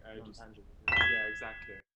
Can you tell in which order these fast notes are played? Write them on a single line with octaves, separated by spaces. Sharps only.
E7 B6 G7 G#6